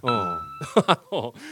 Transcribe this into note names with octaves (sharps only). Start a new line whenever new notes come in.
E6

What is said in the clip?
うん、あの